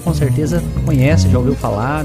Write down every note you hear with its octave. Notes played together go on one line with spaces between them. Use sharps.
D2
B2
D#1
C2
F#2
B3